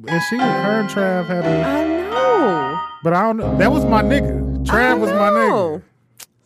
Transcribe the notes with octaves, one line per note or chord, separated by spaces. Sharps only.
G#5 B5 B6 D#7
D#3 G3 C4 F4 G5 F6 B6
A3
D#2 D4 F#4 E5
D#4 F#5 A#5 D#6 G7
C2 G#2 C#3 C4
A2